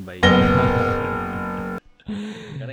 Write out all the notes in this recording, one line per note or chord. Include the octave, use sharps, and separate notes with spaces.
F#1 B3 A#6 G7